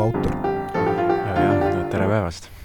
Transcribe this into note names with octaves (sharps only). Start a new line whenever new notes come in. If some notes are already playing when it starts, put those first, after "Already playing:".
Already playing: F4
G1 F2 D3 G3
G4
A1 G2 F3 A4
G4
F4
G4
G1 G2 D3 F4
D4
G4
F4
F3 A3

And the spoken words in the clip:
autor? jah, tere päevast